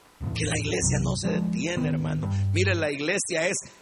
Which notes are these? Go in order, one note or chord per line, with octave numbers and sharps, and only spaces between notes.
D1 G#1 E2 A2
B1 F#2 C3 F#3
D#1 F3 G#3 D4
D1 G#1 D#3 B3
G2